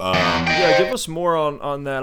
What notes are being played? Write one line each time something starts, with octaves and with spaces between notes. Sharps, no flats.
E2
D#5 G5
C5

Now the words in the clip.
Um, yeah, give us more on on that.